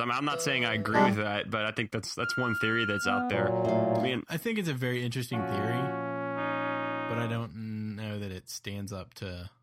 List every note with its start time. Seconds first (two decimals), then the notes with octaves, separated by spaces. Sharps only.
0.31 E3
0.94 C2 G#2 G3 G#3 D4
2.22 F6
3.05 B3
3.31 A#2 F#3
3.65 A2 F5
5.33 A#2 F3 C#4 F#4
6.37 D#4